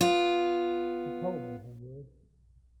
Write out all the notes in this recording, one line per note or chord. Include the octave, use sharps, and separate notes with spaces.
B3 F4